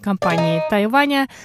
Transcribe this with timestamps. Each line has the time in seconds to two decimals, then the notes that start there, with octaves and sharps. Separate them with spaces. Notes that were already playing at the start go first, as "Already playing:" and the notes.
0.22 D5
0.30 G#4
0.38 D#4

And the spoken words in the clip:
компании Тайваня